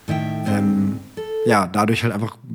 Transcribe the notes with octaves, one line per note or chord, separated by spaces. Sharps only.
A2 D#3 E5 G5
D2 G#2 C4
A4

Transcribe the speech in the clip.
ähm, ja dadurch halt einfach